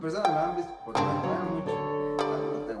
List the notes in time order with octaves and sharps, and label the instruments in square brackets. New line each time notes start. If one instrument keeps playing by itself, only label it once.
[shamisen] G5
[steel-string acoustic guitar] G2 C#3 G3 [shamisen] A#3 C4 D4
[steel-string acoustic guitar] D#2 F#3 C#5
D3 A4 C#5
[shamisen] G3 D5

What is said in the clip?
personas la han visto, por lo menos, nada mucho. Tampoco tengo